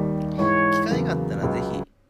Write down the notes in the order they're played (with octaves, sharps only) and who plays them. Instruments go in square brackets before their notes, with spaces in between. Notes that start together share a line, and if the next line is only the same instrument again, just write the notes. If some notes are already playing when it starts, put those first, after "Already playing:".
Already playing: [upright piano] D#2 D#3 G3
[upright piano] G#2 E3 G#3 [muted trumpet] C#5
[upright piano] E2 C#3 F#3 A#3
C#2 C#3 F#3